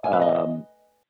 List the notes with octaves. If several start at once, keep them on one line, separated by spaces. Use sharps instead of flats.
G#5
B4
D#5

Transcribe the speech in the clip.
Um,